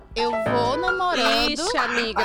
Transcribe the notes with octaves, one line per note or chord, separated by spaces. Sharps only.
A5
E5
A1
B4
F6